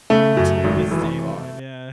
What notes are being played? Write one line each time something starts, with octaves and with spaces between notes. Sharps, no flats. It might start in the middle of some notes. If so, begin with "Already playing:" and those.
C#3 A3
F#2
G#1
E3